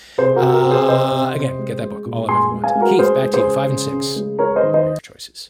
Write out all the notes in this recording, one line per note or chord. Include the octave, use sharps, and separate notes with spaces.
C3 G#4 C5
F#4 A#4
C3
F#4 A#4
C3
G#4 C5
C3 C5 D#5
C3
C3
G#3
G#3
A#2
G#3 G#5 C6
G#3
F5 G#5
G#3
F#4 A#4
G#3 G#4 C5
G#3
G#4 C5
C#3
C#3
C#3
G#3
G#3 A#4 C#5
C5 D#5
D#3
C5 D#5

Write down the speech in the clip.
Uh, again, get that book. All I've ever wanted. Keith, back to you. Five and six are your choices.